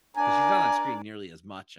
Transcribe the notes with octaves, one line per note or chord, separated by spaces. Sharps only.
D4 A#4 D5 G#5 A#5